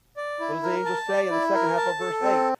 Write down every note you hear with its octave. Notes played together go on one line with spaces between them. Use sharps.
D5
E4
A#4
A5
D5
E4
A#4
A5
A4
C4